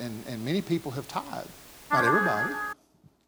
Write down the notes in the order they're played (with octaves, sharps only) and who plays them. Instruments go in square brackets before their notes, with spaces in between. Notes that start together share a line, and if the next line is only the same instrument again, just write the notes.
[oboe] D4
C#4
C5
D4
G#4